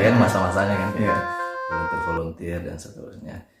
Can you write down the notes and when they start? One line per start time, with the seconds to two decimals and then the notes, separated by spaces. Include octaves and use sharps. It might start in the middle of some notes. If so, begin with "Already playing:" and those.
Already playing: D5
0.09 A#4
0.42 C5
0.74 C5
1.07 F4
1.39 C5
1.71 A#4